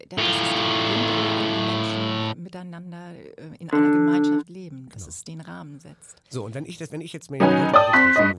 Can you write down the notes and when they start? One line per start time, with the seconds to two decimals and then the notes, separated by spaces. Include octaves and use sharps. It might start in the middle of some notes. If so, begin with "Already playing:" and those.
0.18 A2 F4
3.73 D3
7.40 D#3 F#3 C#4 D#4 B4 G#5
7.74 D5 G5 A5 D#6
7.93 C4 C6 F#6 B6
8.16 G2 D#5